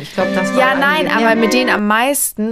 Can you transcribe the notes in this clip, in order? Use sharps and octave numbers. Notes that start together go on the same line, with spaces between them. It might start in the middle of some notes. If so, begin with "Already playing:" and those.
G3 C4 D5
D4
D#4 F#4 C5